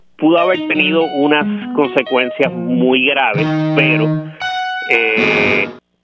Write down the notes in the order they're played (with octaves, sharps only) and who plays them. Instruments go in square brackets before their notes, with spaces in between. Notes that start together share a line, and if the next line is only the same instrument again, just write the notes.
[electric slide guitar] D#5
D#4
F#3
F#5
G#3
B3
F#4
D#5
F3
D#3 D#4
F#5
A#3 B3 F#4 G#4 A#4 D#5